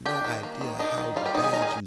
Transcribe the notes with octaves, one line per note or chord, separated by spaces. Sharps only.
D4 G4 G5
D#3
A#3
D#3
D4 D#4 D#5
D#3
G3 F4 F5
G4 G5
D#3 D#4 D#5
G#4 G#5
D#4 A#4 A#5
G#4 G#5